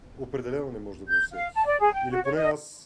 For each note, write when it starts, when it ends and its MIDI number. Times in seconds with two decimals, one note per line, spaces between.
1.08 1.24 91
1.32 1.47 77
1.54 1.65 81
1.65 1.78 74
1.79 1.92 68
1.93 2.10 79
2.11 2.19 66
2.24 2.33 73
2.36 2.47 75